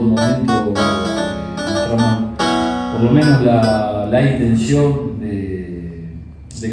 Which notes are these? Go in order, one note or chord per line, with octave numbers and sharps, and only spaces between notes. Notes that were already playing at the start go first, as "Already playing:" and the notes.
Already playing: A3
D4
E4
F#4
C#3 G#3 C#4 E4
E4
D4
D4
E4
D4
D4
B2 F#3 C#4 E4
B4
B4